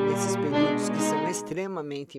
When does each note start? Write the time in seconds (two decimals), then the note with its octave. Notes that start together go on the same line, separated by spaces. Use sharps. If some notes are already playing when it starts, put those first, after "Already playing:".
Already playing: A#2 G3
0.52 B2 G#3 D4
0.93 D#4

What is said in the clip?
nesses períodos que são extremamente